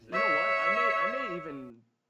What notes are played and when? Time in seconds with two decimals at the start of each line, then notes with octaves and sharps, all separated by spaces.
0.13 C#5 E5